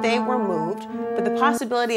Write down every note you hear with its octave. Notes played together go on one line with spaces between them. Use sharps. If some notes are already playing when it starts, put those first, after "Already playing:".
Already playing: A3
A#3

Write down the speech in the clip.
they were moved, but the possibility